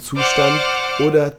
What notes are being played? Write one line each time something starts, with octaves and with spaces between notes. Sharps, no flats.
C5 D5 F#5 D6 F6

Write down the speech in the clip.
Zustand oder